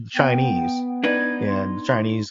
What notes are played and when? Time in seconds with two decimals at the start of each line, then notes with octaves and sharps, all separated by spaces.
0.16 B3 G5
1.04 D4 D#4 B4 G#6
1.48 C6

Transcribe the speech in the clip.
Chinese and Chinese